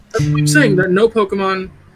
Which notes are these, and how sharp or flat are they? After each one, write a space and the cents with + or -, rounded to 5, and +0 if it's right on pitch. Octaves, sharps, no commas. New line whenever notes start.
D3 +20